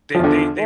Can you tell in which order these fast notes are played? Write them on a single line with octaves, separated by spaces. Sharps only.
F3 E2 D3